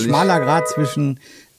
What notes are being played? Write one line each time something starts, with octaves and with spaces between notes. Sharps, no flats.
A4 B4 D#5 D#6